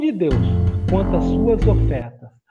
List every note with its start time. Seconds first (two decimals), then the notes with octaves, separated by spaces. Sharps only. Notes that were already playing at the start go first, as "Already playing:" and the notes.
0.31 F2 A2
0.67 G2
0.88 F1
1.62 A1